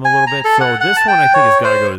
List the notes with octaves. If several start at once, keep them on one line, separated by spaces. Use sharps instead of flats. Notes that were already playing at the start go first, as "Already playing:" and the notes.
G#5
A#5
A4
F#5
F#5
A5
G5
C#5
C5